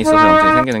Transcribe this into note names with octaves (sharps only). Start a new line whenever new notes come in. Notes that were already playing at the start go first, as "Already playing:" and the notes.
D#4